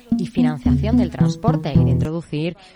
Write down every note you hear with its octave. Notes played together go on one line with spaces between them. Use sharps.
A#3
B3
D#2 C#3 B3
B3
E3
D#3
E2 B2 E3